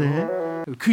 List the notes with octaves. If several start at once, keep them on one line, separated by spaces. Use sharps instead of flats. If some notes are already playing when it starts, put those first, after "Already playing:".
E3
F#3
E3